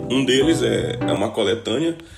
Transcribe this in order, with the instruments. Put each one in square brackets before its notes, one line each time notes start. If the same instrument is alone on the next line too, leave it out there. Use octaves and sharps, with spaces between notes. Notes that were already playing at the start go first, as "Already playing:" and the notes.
Already playing: [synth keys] D2 C3 E3 G3
B1 B2 B3
B2 G3 D4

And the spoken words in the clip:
Um deles é, é uma coletânea